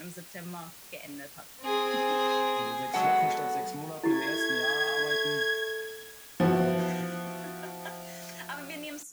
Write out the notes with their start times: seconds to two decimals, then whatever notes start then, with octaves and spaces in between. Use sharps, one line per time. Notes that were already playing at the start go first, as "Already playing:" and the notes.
1.62 C4 G#4
2.94 F#3 G#3 B3 F#4 A4 F#5
4.04 A3 E4 G4 G#6
6.40 F3 B3 E4 F#4